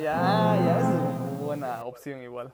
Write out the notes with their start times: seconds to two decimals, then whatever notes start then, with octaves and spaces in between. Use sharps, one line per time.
0.12 B2 E3 F3 G#3 A3 C4